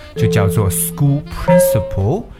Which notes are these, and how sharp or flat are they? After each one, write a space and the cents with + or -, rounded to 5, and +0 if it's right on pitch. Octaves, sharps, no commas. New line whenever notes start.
E3 +35 A4 +0
C#5 -40 A#5 +0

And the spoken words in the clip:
就叫做 school principal。